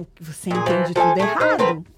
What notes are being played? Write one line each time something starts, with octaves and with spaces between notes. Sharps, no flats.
A#2 G#4
E3 F3
F3 A4 D5 G#5
A3 G#4
D#4 C5
D3 C4 A#4 B4